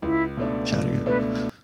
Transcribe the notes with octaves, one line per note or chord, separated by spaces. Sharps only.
C#2 E4
B2 A3 D4
C#2
B2 A3 D4 B4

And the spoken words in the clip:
Kära Gud.